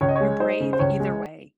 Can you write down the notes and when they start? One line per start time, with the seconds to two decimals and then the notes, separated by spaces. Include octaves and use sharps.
0.01 C#2 C#5
0.09 D#5
0.16 G#3 C#5
0.40 D#4 C5
0.60 C#3
0.73 C5
0.79 C#2 C#5
1.00 G#3